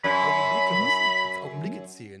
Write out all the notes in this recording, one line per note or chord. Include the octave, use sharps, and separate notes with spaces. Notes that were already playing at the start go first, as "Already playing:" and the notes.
F#2 B5